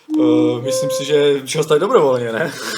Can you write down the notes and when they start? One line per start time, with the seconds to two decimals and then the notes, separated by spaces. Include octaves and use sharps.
0.09 D#4
0.64 C5